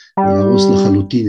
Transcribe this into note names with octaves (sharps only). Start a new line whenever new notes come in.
G3